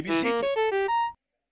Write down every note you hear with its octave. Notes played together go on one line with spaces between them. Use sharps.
E3
A#3
C#5
A4
G4
A#5